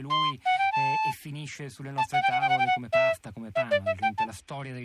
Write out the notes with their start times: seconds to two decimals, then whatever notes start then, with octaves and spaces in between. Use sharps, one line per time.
0.10 C6
0.45 F#5
0.58 G5
0.72 A5
1.98 A5
2.13 F#5
2.23 G5
2.32 F#5
2.41 G5
2.49 F#5
2.59 G5
2.67 F#5
2.93 E5
3.56 E5
3.71 D5
3.86 E5
4.02 G5
4.18 A5